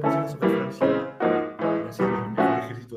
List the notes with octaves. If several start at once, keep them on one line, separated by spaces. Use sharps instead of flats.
E3 A3 C#4 E4 A4
A2 E3 G3 A#3
C#3 E3 G#3 C4
G#2 F3 A#3 D#4 F#4
A2 E3 G#3
E2 B2 G3 B3
F3 A3 C#4 F#4